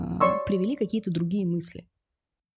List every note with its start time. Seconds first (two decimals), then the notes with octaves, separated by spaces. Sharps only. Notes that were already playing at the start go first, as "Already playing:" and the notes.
0.20 C#5 D5 C6 C#6 E6